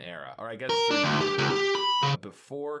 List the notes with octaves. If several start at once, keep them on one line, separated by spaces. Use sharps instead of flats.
A#4
D4
D2
G4
C#2
G4
B5
C#3